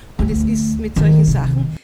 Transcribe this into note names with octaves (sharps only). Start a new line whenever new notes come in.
D2
D#3
C3